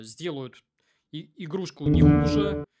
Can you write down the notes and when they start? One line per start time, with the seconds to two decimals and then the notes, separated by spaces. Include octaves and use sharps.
1.86 D3
1.94 E2
2.02 D3